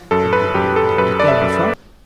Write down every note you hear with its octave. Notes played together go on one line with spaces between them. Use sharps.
F#2 A4
B4
F#2 G4
A4
F#2 B4
D5
E5
F#2